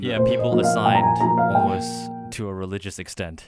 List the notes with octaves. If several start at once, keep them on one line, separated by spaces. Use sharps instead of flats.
A#2 C5
D#5
F3 A#3 F4
F5
A#2 G5
A#5
G#5
F3 A#3 F4 A#5
F5
A#3 G5